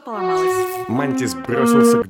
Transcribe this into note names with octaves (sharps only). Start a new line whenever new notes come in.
F#4
C4
A#3